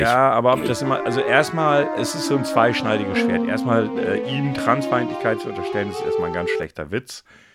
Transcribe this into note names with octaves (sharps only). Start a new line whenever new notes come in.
D4 E4
F4 G4
F#4 G#4
E4 F#4
D#4 F4
D4 E4
C#4 D#4
C4 D4
B3 C#4
A#3 C4
A3 B3
B3 C#4
C#4 D#4
D#4 F4
F4 G4
F#4 G#4
G4 A4